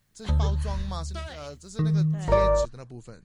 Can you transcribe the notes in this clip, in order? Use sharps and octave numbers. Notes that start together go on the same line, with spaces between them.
D2
D#3
G#1 A#4 D5